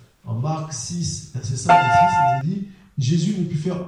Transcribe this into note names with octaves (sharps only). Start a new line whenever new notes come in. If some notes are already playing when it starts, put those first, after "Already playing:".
F5 A5 F6